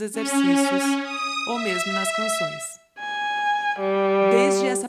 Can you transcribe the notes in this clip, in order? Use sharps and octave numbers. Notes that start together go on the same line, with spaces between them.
C#4
D#6
E5
G#5
G3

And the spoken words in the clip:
exercícios ou mesmo nas canções. Desde essa